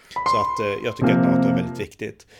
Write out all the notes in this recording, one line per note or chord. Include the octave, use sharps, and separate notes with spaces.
B5
C6
C3 F3 A#3